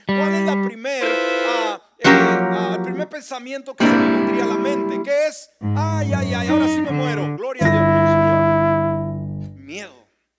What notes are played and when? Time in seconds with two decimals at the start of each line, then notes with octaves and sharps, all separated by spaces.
0.09 G3
1.02 E4 F4 A4 B4 C5
2.04 F3 F#3 A#3 C#4 G4 A#4
3.80 G3 G#3 A#3 C4 D4 E4
5.62 G#2
6.08 F#2
6.47 D#4
6.88 D3
7.61 G1 E4 A#6